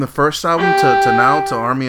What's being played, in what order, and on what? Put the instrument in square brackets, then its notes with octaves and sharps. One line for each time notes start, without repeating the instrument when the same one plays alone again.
[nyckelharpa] G4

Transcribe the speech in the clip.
the first album to, to now to Army